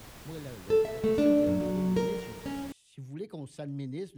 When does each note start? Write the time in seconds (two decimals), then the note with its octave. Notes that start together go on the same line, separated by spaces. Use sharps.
0.70 A4
0.85 E5
1.04 A3
1.18 D4
1.47 F#2
1.60 F#3
1.96 A#4
2.46 C#4